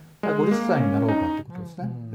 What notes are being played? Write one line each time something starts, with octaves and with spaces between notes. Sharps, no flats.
G#3
A#3
C#4
D#4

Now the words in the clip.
だ50歳になろうかってことですね、う